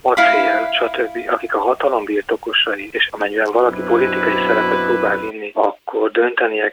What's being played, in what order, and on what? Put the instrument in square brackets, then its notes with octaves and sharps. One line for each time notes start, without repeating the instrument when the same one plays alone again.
[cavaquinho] E4 F5 B5
[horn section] F#2 B2 C4 D4 E4 B4